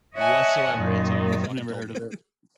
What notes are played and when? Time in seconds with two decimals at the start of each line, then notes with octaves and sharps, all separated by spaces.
0.15 C#5 D#5 E5 F#5 G#5 A5
0.72 F#2 A#2 D#3